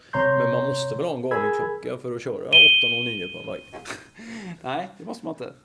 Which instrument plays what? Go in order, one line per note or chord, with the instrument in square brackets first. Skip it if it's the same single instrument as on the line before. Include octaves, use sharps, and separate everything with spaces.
[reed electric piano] C3 C#5 A#5 C6 G6
G#4 A#4 G#5 B5 E6 G#6
[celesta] D#7 G7